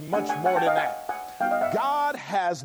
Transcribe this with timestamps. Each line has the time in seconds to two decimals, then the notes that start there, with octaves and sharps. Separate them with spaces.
0.13 A3 D4 G4 F#5 G#5
0.29 F#5 G#5
0.45 F#5 G#5
0.56 G5 A5
0.67 D#5 F5
0.77 F#5 G#5
1.09 F#5 G#5
1.40 G3 B3 D#4 F#4 F5 G5
1.51 D#5 F5
1.61 E5 F#5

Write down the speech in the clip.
much more than that. God has